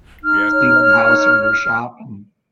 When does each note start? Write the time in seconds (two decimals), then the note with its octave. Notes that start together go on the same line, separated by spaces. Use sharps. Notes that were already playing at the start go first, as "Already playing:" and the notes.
0.24 D#4 F6
0.52 C#5
0.79 C#5
1.07 D#4